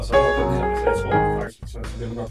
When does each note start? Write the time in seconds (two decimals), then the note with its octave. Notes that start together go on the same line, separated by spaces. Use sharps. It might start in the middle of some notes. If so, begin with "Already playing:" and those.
0.13 G#4 C#5
0.37 F#2 F#3
0.63 G#4
0.87 A#4
1.11 G#2 D#3 G#3 G#4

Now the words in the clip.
Og så er der jo den her, altså jeg tror faktisk, så det man godt